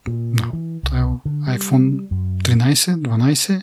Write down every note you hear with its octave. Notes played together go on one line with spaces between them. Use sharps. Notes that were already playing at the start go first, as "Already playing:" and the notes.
A#2
E3
C2
D3
G3
F#2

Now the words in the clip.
от iPhone 13, 12.